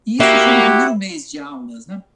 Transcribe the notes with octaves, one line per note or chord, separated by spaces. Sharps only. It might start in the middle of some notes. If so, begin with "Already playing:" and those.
A#3 E4 F#4 G4 E5 F#5